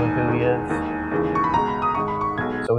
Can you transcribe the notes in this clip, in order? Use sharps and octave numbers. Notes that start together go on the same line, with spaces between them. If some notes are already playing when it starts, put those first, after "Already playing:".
Already playing: E1 D#2 D#3 G#5
E2 D#3 G#3
E1 D#2 D#3
D#2 C#3 E3 G#3
C#6
B5
C#2 B2 G#3 A#5
B5
D#6
G#1 G#2 D#3 G#3 C#6
B5
C#6
B1 B2 G#3 G#6